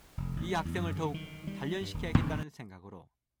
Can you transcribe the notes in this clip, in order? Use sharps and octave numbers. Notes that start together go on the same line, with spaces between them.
F1
A1
G3
E2
F#2
D3
D#3
G3
G2
D#1
E2